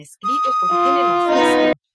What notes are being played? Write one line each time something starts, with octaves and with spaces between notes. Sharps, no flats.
D#6
F4
B3 D#4